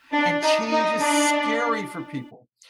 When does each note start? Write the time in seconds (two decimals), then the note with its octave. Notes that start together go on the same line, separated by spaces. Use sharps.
0.12 D4
0.42 D#4
0.72 D#4
1.00 D4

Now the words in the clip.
And change is scary for people.